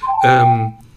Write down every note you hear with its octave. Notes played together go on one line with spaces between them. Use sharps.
C6
G5
A5
G5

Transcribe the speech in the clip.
Ähm,